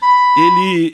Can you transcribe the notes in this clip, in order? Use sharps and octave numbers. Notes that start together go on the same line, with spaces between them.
B5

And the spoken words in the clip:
Ele.